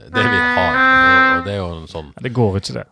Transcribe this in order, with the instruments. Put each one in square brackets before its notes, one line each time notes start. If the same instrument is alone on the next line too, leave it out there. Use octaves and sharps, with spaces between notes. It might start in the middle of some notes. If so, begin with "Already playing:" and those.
[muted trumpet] B3
C4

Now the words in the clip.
det vi har. Og, og det er jo en sånn Det går ikke, det.